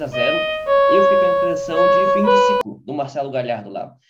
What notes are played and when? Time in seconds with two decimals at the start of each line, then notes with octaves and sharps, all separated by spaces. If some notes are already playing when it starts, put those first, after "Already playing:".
0.14 D#5
0.67 C#5
1.72 C#5
2.25 B4